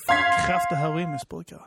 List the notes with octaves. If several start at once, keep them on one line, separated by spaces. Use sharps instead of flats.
F5 C6 G#6 B6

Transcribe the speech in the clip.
Fan, kraftig heroinmissbrukare.